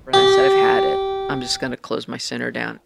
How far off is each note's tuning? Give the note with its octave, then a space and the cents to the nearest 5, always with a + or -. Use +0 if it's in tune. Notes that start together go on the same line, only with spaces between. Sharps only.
G4 -15